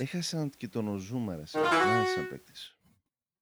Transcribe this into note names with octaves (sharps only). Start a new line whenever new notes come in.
D#3
F4
E3
F#4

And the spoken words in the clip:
Έχασαν και τον Οζούμα, εσύ. Μ' άρεσε σαν παίκτης.